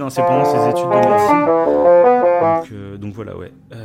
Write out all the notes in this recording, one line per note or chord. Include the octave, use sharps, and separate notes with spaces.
F3
D3
F3
F3
G#3
G#3
D4
E3
D2
F3
B3
F3
E3